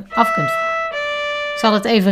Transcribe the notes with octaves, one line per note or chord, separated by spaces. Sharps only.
E5
D5